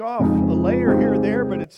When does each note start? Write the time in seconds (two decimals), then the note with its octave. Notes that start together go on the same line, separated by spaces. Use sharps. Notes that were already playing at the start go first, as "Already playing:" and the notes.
0.19 F2 C#3 F3 G#3 D#4
0.87 C#3 G#3 C4 D#4 G4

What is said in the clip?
off a layer here or there, but it's